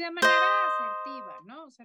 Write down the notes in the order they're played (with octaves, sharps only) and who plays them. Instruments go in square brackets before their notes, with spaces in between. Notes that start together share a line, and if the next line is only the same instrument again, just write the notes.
[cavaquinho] C5 D#5